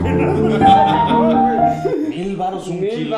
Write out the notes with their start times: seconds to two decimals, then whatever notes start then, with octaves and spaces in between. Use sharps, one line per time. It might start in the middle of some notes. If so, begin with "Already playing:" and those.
Already playing: F2
0.12 D3
0.36 A3
0.60 G2 G5
0.76 A5
0.85 D#3
0.93 A#5
1.09 A#3
1.33 D4 G5
1.57 D#3 F5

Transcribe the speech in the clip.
No, se acabó, güey. Mil varos un Mil kilo.